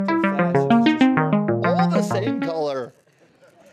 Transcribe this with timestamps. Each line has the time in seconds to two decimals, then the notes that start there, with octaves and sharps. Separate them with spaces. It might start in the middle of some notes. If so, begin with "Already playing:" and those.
Already playing: G3
0.08 E4
0.24 G3
0.39 F3
0.55 C#3
0.70 A#3
0.86 D#4
1.01 C4
1.17 D#3
1.33 G#3
1.48 A#2
1.64 F3
1.79 F3
1.95 G#3
2.11 A#2
2.27 C#4
2.42 C#4